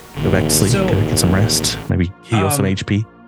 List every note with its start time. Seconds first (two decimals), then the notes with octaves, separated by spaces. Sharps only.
0.17 A1 D#2 D3
0.66 D#2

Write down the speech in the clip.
go back to sleep? So- get, get some rest, maybe heal some Um, HP.